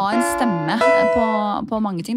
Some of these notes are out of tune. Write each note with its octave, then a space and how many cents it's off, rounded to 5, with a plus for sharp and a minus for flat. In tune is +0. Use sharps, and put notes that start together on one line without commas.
D4 -45 F4 -30
B4 +0 E5 +0